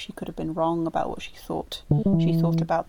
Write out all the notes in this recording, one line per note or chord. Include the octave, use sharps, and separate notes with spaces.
D3
A3
G3
E3